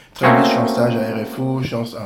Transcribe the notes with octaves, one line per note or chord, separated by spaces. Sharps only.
A3 A#3 C4 C#4 F#4 G#4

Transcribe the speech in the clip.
Très vite, je suis en stage à RFO, je suis en,